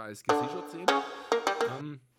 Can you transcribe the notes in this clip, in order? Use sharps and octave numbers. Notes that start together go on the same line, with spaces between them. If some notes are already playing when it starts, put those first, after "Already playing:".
D3 D4
C#3 C#4
A#3
G3
A#3